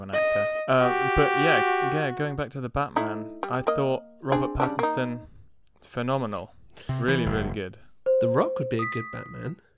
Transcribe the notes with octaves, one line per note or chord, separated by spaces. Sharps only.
D#5
F#4 G4
A3 D#4 E4
G3
A#3 D#5
C4 D4 G#4
C#3 G3 D4
A#3 D#4
C3
E3
F#1
C5
D#6 B6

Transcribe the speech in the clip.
an actor. Um, but yeah, yeah, going back to the Batman, I thought Robert Pattinson phenomenal, really, really good. The Rock would be a good Batman.